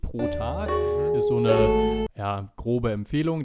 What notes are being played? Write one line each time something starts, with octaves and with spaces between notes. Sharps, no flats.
D#2 D4
F#4 G#4 D5
G#1 G#3 A3 F#4 A4 C#5